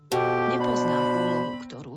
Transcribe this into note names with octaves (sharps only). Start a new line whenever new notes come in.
F2 B2 G4
D4 C5 B5